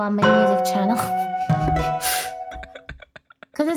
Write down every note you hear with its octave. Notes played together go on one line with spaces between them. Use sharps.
F#3 C5 F#5 C6 E6
D#3
B4 E5